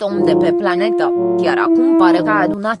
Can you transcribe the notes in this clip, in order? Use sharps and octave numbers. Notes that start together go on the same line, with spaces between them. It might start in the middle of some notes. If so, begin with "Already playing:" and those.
G#2 D#3 F#3 F4
F4
A2 F#3
E4
G2 E3 D#4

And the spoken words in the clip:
om de pe planetă, iar acum pare că a adunat